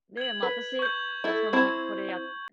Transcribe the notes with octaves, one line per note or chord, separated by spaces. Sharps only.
G#6 F#7
B4
C#6 G6
E4 A4
C4 E4 A5